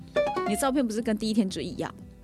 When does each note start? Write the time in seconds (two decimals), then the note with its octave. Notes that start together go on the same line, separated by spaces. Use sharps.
0.17 D5
0.27 G#5
0.36 F#4
0.46 F5